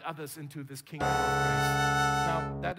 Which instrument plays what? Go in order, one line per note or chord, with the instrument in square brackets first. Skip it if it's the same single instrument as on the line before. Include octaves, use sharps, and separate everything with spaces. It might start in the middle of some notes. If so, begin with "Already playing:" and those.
[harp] C#2 [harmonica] A4 F#5